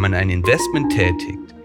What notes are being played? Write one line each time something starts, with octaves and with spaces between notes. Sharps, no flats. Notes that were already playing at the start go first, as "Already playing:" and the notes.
Already playing: F4
F#4
F4
D#4
D4
E4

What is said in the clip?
man ein Investment tätigt,